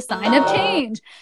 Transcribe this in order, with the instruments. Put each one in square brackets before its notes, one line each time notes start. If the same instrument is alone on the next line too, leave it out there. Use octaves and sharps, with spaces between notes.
[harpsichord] A3
[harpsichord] F#3 [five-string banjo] D#4 F#4
[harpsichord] D#3
[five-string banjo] G3
[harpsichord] F#3